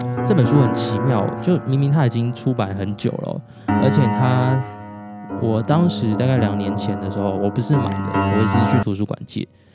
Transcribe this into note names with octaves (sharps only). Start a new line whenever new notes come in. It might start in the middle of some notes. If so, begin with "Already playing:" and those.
Already playing: B2
B2
A#2
A2
A#2
G#2
G2
G#2
G2
G#2
G2
G2
G2
G#2